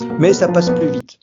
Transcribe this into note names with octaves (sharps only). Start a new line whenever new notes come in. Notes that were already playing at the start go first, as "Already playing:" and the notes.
Already playing: B2 A#3 A#4
A#3 A#4
B3 B4
F3 F4
A#2 B3 B4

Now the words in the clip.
Mais ça passe plus vite.